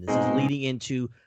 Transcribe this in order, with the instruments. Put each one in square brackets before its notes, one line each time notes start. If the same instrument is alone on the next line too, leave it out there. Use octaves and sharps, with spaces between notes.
[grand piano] B2 G#3 C4 D#4